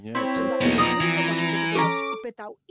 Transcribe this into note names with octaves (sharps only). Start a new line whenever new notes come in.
C4 E4 C#5
E2 B2 A#3 B3 D#4
F3 C4 D5 A#5 D#6
E3
C#4 A4 A#5 D6